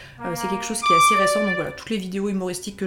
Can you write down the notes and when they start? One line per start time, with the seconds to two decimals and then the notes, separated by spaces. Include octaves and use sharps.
0.20 A#3
0.83 D6
1.16 D5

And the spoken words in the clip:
Euh, c'est quelque chose qui est assez récent, donc voilà, toutes les vidéos humoristiques que